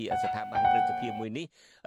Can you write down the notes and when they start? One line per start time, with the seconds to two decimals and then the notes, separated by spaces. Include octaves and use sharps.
0.11 F#5
0.55 G5
0.65 F#5